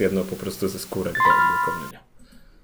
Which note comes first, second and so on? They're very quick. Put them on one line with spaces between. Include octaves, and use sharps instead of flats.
A6 C6 B5 F6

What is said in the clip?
jedno po prostu ze skórek do odblokowania.